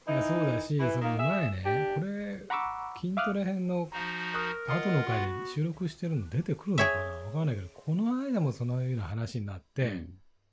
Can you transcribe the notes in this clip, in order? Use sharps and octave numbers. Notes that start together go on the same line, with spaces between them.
E3 D#4
E3
D#3 A#3
G#4 E5
D4 G4
F#5 A#5 B5 C#6 D6 E6
E5 F5 D6 D#6 F6 F#6
F3 D#4 F#4 F5 A#5
A#4 C#6 D#6 F#6
F4 D#5 F5 F#5 C6
B3 F#4 C#6
G#4 C#5 E5